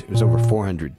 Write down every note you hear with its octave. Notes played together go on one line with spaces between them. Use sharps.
A#2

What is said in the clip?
It was over 400